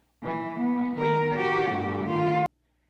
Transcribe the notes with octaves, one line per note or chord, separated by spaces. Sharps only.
E3
B3
D#3 A#4
F#4 G4
G2 A3
D#3 F4